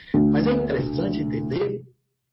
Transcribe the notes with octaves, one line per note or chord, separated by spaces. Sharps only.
D2